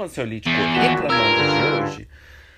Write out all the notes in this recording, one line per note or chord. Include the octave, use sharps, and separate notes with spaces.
E2
D#2 A#2 F#4 B6 E7
G2 C#3 F4 A#4 E6 G#6 D7
D3